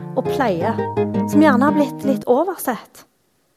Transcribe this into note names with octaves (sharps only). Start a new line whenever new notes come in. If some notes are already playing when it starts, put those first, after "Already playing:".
Already playing: D3 F3
F2 F4 G#4
G#2 G4 A#4
G4 A#4
G#2 F4 G#4
G3 A#3
D#3 G#3
D#3 G3 A#3
G#3